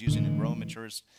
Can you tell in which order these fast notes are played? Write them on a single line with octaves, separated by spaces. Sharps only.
D3 A2 G#3 E3